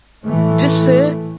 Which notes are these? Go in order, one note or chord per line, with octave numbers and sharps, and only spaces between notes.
A2 E3 A3